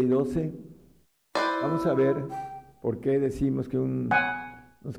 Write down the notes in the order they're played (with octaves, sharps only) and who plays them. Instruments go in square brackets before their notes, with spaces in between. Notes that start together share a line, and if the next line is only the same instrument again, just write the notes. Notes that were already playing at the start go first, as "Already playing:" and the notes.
[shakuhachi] E4 [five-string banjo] B4 C5 D5
[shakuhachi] G5
[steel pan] F#5 G#5